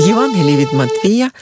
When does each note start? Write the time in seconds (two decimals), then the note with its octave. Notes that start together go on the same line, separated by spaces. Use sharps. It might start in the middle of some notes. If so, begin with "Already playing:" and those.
Already playing: A4
0.39 A4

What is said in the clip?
Євангелії від Матвія